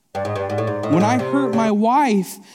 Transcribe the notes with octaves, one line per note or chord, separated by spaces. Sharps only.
G2 D5
G#2 D#5
G2 D5
G#2
A2
G#2
A2 D#5
G#2
A2
C3 D5
C#5
D5
C#3